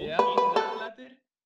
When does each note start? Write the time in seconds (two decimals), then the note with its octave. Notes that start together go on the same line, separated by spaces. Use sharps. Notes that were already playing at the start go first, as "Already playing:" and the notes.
0.19 B4
0.38 B4
0.56 A4